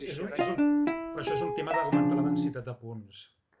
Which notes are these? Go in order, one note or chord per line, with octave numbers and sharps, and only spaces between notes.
F4 D#5
D4
E4
G#4
E5 A#5
C#3 F3 D4